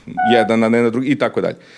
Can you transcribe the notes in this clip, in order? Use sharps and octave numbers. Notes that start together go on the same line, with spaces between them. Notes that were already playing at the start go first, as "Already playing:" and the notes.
F#5